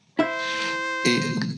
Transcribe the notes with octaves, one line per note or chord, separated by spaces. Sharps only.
E4 C5 E5